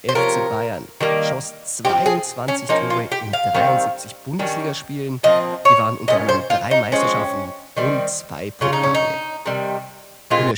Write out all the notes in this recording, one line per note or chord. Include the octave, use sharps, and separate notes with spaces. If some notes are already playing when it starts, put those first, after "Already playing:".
C5
C3 F3 C#4 A#4
D#3 G3 A#3
F3 G#3 C4 G4
G#4
C#4
F3 A#3 C#4 D#4
F4
G4
F5
D#3 G3 C4
D#3 G3 C#4
A#2 F3 C4 D#5
C#5
A#2 G3 C#4 D#5
C5
F4
D#4
F3 G#3 C4 C#4
D#3 G3 C4
C#3 G3 C#4 F4
D#4
C#4
D#4
C3 D#3 G3
A#2 G#3 C4 F4